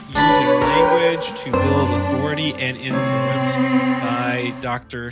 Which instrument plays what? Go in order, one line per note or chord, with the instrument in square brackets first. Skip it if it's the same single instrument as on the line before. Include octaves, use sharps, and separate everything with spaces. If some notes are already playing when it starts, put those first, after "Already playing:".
[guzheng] D4 D5 B5 [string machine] B4 C#5
[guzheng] A#4 [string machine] B4 G5
[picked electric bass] F#2 [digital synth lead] C4 [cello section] D4 [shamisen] C5
[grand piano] C3 C#5 [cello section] C4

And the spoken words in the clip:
using language to build authority and influence by Dr.